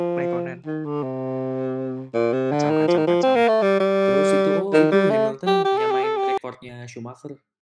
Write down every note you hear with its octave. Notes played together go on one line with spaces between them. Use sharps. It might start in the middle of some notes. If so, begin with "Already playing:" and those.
Already playing: F3
D#3
D3
C3
A#2
C3
D3
D#3
F3
D#3
F3
C4
A#3
A3
G3
G3
D#3
G3
A3
G4
G4
A4
G4
A4
G4